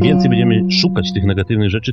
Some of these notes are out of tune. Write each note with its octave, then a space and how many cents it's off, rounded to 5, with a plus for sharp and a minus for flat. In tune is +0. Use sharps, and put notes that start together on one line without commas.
F#3 +10 F4 +0